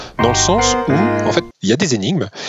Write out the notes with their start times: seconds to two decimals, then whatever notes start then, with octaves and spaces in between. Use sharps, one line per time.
0.19 G1 D#4 F#4 G4 A#5 C6
0.58 B3 A#4 C5 F#5 C7
0.89 G#2 G#3 A#3 D#4 F4 G#4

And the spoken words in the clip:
dans le sens où en fait il y a des énigmes,